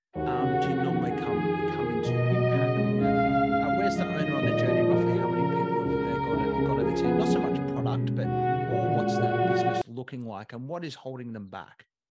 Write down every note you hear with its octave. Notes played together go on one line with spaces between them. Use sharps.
D#2 F#4
C#3
F2
D#3
F2 G#4
D#3
F3
A#3
B2 D#5
F#3
C#3
G#3
C#2 F5
C#3
G#2
F3
F#2 D#5
D#3
A#2
F3
A#2 A#4
F3
C#3
F#3
C#2 A#4
C#3
C#2
C#3
F3 G#4
B3
F#2
C#3
B2
G#3
D#2 F#4
C#3
A#2 F#4
G#3
A#2
F#3